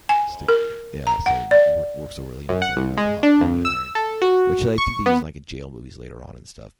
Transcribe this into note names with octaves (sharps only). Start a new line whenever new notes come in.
G#5
A#4
A#5
F#5
D5
F#2
F#5
C2
G#3
D4
F2
E6
A4
F#4
C#6
B3